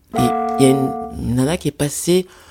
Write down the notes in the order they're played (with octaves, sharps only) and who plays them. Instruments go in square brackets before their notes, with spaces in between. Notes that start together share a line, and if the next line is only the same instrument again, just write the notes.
[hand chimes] A#3 A4 F5 F#5 D6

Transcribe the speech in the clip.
Et il y a une nana qui est passée